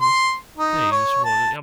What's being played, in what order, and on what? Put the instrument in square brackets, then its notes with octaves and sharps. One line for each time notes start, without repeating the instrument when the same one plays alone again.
[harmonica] C6
D#4
C#5
A5